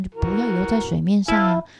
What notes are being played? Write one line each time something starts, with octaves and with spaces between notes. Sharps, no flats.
E3 F#4 A#4
E4 F5 A5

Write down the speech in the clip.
就不要游在水面上啊！